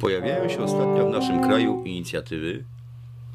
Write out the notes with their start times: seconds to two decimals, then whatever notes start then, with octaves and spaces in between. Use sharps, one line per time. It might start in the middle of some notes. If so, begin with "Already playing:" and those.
0.18 A#2 C#3 F#3
0.56 D3 G3
1.14 C4 F#4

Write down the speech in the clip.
Pojawiają się ostatnio w naszym kraju inicjatywy,